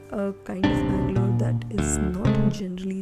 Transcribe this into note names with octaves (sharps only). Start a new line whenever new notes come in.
D#1 B1 C3 D4
A#2
D2
C3 G#3 A3